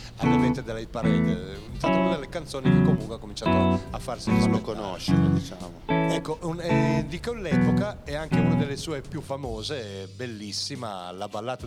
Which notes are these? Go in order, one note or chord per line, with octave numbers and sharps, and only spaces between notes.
E2 C#3 E3 B3 A4
E2 E3 A3
F#3 C#4 E4
E2 C#3 F#3
F#2 F#3 B3 E4
A2 F#3 B3
F#2 C#3 E3
E3 C#4 E4 A4
C#3 A3 E4 A4
E2 B2 F#3 B3
E2 B2 F#3 C#4